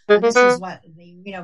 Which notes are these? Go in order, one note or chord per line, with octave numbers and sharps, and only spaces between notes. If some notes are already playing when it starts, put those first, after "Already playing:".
G#3
A#3
B3